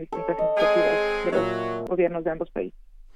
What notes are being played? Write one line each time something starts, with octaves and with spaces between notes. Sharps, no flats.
A4 C#5
D#5
G#3 C4 G#4
A#2 F#3 E5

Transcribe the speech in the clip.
distintas iniciativas de los gobiernos de ambos países.